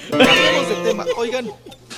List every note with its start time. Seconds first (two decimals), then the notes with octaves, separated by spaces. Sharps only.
0.12 D3
0.24 E3
0.36 F3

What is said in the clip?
Cambiemos de tema. Oigan,